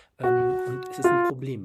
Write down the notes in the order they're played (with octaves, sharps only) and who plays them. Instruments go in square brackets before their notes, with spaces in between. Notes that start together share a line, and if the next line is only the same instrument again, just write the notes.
[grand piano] F#4
F4